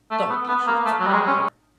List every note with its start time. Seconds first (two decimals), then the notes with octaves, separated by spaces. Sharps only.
0.11 A3
0.30 B3
0.48 B3
0.67 A#3
0.85 A3
0.99 F#3
1.07 G3
1.13 G#3
1.27 C#4